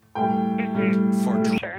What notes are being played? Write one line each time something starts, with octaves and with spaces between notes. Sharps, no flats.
A2 G3 G5
A2 G3
A2 G3